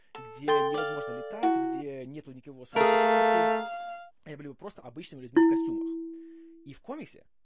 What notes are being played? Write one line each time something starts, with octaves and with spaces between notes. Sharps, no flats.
A4
A4 G5 C6 A6 G7
D5 F5
E4 F#4
A3 G#4 A#4 F5
E4